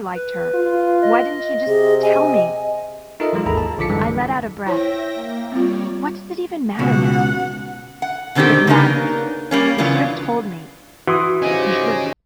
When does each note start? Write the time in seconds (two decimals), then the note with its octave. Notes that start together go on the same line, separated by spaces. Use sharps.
0.15 B4
0.55 F4
1.02 D#5
1.67 C3 G#4
2.03 D#5 G#5
3.20 D#4 F4 A4 A#4 D#5 E5
3.33 E3 F#3 G#3 F4
3.46 G#1 D#2 G#4 A4 A#5 B5
3.57 A5
3.78 A#1 D3 F4 D6 B6 C#7
3.89 F#2 D3 E3 G3 G#3
4.66 E4 C5 C#5 E5 G5 A#6
5.14 A#3
5.52 G3 C4 F4 C#5 D5
6.79 C#2 B2 F#5
8.02 F#5
8.35 B2 D3 D#3 C4 D4 G4
8.67 C#3 A#3 B3 D4 D#4 A#4
9.51 G3 A#3 C#4
9.78 C#3 E3 F#3 B3 D4 F4
11.07 E3 F#4 C6 D#6
11.42 G#2 C#4 G4 G#4 D#5